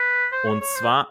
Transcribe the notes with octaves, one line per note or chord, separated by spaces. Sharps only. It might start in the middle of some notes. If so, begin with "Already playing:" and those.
Already playing: B4
C5
C#5
C#5
C5